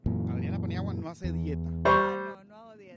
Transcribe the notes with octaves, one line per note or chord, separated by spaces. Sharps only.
F#2 A#2 E3
E2
G3 C5 C#6